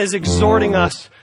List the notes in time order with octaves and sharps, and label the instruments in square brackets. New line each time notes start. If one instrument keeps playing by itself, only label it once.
[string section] F2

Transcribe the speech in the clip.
is exhorting us